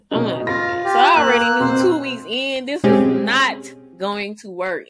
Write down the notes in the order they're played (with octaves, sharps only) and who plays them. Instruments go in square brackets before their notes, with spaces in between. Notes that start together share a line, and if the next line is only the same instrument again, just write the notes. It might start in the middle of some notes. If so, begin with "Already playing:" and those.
[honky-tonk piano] B2 C#4 D#4
[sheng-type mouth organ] F4 [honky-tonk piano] A#6
[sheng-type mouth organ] F4 G4
[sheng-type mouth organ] A#3 F#6 [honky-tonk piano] E6
[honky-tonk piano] B2 C4 [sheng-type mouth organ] C5
[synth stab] B2 G#3 C4 C#4 G4 G#4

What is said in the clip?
I'm not doing that. So I already knew two weeks in this was not going to work.